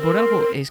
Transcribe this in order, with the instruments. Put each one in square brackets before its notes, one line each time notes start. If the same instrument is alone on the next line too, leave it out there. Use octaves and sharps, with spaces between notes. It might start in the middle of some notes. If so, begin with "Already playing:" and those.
Already playing: [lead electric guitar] C4 [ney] A#4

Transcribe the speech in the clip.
por algo es